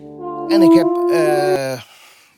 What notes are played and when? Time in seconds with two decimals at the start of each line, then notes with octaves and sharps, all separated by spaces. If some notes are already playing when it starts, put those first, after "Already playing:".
Already playing: D2 D3 G3
0.18 F4
0.48 E4
0.79 F4
1.24 F#4